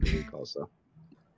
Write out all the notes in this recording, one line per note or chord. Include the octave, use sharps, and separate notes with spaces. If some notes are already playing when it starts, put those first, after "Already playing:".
D#4
G#3
A3